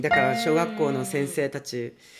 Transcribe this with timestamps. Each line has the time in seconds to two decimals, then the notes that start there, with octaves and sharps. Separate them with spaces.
0.11 F5 A#6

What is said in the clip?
だから小学校の先生たち。